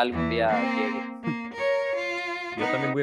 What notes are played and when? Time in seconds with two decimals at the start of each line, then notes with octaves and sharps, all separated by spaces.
0.11 E2 E3
0.48 A#3 C4
1.23 A#3
1.54 A#4 C#5
1.95 F4
2.58 B3 D#4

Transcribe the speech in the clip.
algún día llegue. Yo también voy